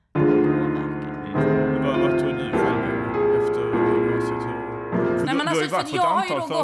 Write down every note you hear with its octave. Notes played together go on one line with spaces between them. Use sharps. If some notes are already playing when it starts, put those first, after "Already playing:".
D2 D3 F3 G#3 F4
D#4
D2 C3 D#3 G#3 C4 D#4
F4
C2 A#2 F3 A#3 G4
G4
G#4
C2 A#2 G#3
F2 C3 F3 A#3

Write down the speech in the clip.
påverkar dem. Mm. Men vad, vad tog du själv vägen då? Efter gymnasiet? Hur, för nej, du, men alltså, du har ju alltså, varit på ett antal har ju